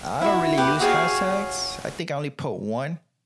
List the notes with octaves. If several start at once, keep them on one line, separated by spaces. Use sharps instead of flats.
E4 F#4
G4 B4
F#4 G#4 C#5 F5